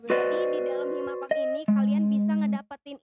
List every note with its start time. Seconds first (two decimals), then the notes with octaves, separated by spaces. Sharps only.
0.10 F#4 B4 C5 D5 D#5
1.31 D#5
1.68 G#3